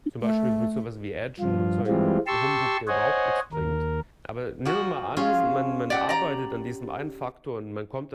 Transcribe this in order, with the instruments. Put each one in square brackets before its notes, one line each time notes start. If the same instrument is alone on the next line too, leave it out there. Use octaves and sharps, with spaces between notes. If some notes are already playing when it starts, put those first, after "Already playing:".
[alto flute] A3
[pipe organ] G2 F3 F4
E3 G3 G#3 C4 F4
G4 A5 C6 C#6 E6
C5 C#5 D#5 F#5 G#5
D#2 A#4
[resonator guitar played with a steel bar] F3 F#4
[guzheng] C#4 F4 G#4
[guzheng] G4 [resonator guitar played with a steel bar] D5 F#5
[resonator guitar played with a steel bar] D5 A#5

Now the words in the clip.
Zum Beispiel mit sowas wie Edgen und solchen Humbug, der überhaupt nichts bringt. Aber nehmen wir mal an, man, man arbeitet an diesem einen Faktor und man kommt